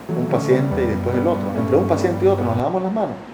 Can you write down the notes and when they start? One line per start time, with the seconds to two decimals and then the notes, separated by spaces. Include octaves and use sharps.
0.09 E3 F#3 A3
0.30 D3 A3 C#4
0.50 C#3 G3 B3
0.71 E2 G3 B3
0.92 F#2 G3 B3
1.13 G2 G3 B3
1.54 A3 C#4
1.97 G3 B3
2.38 G3 B3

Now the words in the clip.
un paciente y después el otro? Entre un paciente y otro nos lavamos las manos.